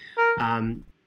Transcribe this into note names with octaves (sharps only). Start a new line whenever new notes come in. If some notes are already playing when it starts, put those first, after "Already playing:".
A#4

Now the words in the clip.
um,